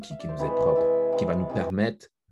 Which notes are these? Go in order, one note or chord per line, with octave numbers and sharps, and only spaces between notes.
F5
E5
D5
C5
C3 E3 G#3 B4
D5
C3 E3 G#3 E5
C3 E3 G#3 F5
C3 E3 G#3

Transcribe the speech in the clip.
qui, qui nous est propre, qui va nous permettre